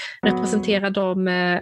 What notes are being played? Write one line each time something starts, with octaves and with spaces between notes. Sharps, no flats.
F#3 B3 F#4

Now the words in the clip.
representerar de